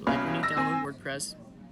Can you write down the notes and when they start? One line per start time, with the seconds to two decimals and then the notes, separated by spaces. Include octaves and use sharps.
0.07 C2 B2 C#4 F5 B5
0.43 E6 A#6
0.57 C4 G#5